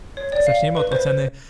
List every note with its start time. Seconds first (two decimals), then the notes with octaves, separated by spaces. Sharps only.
0.17 C#5
0.32 D5
0.47 F5
0.77 B4
0.92 C5
1.07 C5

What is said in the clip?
Zaczniemy od oceny